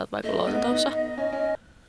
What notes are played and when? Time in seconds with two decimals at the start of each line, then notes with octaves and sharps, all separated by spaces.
0.23 A3 D#5
0.47 B3
0.70 D#4
1.17 C#4
1.33 C#4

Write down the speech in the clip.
oot vaikka Lontoossa,